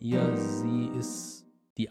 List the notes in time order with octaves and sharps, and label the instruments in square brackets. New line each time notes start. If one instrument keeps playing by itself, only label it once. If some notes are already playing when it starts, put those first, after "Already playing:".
[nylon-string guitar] F3 G3 A#3 B3 D#4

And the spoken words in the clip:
ihr, sie ist die